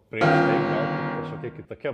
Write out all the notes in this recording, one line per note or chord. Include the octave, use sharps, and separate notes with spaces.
G1 D#3 C#4 F4 G5